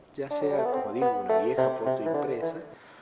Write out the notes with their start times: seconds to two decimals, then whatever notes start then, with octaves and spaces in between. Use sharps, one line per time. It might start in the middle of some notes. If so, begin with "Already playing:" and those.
0.30 D4
0.42 F#3
0.50 G3
0.58 A3
0.65 B3
0.73 C4
1.01 B3
1.29 A3
1.58 C3
1.86 C3
2.05 E3
2.14 D3
2.42 E3